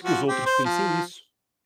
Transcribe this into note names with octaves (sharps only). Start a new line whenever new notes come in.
F3 F#4
C4 G4
C5 C6
F3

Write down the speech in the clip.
que os outros pensem isso.